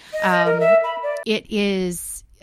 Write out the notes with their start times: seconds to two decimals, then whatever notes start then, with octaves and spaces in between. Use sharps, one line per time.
0.13 D#5
0.30 D#5
0.46 A#4
0.60 E5
0.84 B5
1.03 D5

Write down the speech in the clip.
Um, it is,